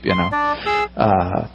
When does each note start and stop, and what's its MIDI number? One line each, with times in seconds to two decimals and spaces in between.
0.09 0.28 84
0.32 0.53 62
0.32 0.53 74
0.66 0.84 68
0.66 0.84 88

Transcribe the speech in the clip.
You know, uh,